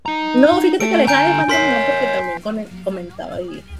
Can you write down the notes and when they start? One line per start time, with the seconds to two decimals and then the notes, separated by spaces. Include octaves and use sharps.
0.06 D#4 A#5
0.80 A3 A4 D7
1.07 D3 G#5 A#5 G6 D7
1.49 A#4 C#5 C6 B6 C7